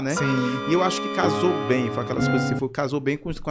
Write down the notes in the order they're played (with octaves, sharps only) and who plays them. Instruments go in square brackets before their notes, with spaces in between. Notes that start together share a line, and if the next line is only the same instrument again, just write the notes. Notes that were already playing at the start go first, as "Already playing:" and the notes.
[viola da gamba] G#3 C#4 [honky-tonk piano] B4 F6 [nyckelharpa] D6
[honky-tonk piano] G#2 [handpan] G#4
[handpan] C#3 B3 C4 [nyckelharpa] F5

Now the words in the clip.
né? Sim. E eu acho que casou bem, foi aquelas coisas assim, foi, casou bem com, com